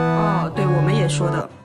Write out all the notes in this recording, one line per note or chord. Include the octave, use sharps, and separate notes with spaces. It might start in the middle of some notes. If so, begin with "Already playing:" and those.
Already playing: E3 B3 E4 B4 F#5 A5
D3 F#4 C#5 G#5
B3 E4 A4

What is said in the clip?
哦，对，我们也说的，